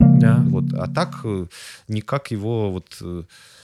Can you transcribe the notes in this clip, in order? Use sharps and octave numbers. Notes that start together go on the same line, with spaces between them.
C#3 F3 G#3 A#3